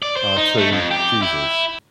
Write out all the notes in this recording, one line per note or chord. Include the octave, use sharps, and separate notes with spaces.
D5
C5
D#4
A3
F2
G4
E4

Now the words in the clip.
uh, to Jesus.